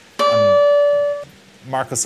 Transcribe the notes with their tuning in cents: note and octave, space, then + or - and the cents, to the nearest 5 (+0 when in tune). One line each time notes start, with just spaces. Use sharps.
D5 -25